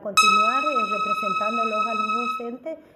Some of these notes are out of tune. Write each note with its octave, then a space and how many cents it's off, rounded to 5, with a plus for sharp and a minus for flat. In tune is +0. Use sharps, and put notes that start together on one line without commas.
E6 -45